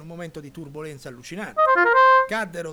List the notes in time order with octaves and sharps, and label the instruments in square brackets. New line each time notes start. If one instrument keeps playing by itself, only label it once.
[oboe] D#5
C5
F4
A#4
C5